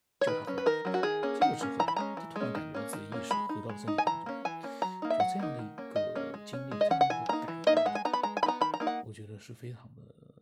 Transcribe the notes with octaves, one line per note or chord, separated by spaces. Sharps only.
C#5
D#3 B4
F#3 C#4
B4
D#3 A#4
F#3 C#4
F#4
D#3 G#4
A#3 C#4
D#3 F#5
A#3 C#4
E3 A#5
B5
G#3 C#4 A#5
E3
G#3 C#4
D#3
A#3 C#4
D#3
A#3 C#4
G#3 B5
D#4
G#3
D#4
G#5
E3 A#5
A#3 C#4
E3 G#5
A#3 C#4
F#3 A#5
A#3 D#4
E5
F#3 F#5
A#3 D#4
D#3
A#3 C#4
D#3 D#5
A#3 C#4
G#3
C#4
G#3
D#5
C#4 F#5
F#5
E3 G#5
A#3 D#4 A#5
E3
A#3 D#4 D#5
E5
G#3 F#5
G#5
B3 D#4 A#5
B5
G#3 A#5
G#5
B3 D#4 A#5 B5
D#3 B5
A#5
A#3 D#4
F#5